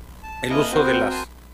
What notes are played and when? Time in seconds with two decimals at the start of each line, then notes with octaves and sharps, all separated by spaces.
0.23 A5
0.49 A#3 E4 B4 D#5 G#5 A#5
0.72 C4 F#4 A#4 C5
1.11 G#5 A5 C6